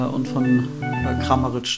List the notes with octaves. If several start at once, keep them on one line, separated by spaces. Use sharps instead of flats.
D3
B3
F#5
D3 A5
D3
B2 F#5
A5
E2 F#5
D4
D4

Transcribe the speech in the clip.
und von äh, Kramaric